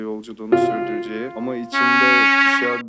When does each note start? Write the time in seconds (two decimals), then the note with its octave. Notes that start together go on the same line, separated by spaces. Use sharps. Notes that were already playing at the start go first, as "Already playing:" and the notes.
0.52 F4
1.74 C#4